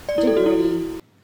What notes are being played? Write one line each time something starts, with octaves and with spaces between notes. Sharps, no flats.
D5
E4
A4
F#4
E4